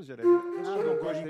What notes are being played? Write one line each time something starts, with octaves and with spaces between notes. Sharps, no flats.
F4
G4
G#4
A#4
D#5